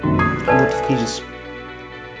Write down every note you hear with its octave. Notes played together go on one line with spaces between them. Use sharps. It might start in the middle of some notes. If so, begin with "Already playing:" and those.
F#1 C3 D#3 F#4
D#6 G#6 C7
A4 B4 D5 E5 G#5 A5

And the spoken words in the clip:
работы в кризис?